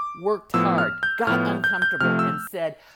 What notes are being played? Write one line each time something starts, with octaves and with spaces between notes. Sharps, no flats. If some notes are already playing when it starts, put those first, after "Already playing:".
Already playing: D6
A2 F3 B3 E6
F6
G6
A2 F3 B3 F6
G6
G6
C3 F3 A3 F6
E6